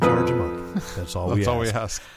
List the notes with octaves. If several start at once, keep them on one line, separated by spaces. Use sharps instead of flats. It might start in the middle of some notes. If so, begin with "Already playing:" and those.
F2 F3 B4 D#6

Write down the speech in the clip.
charge a month. That's all we. That's ask. all we ask.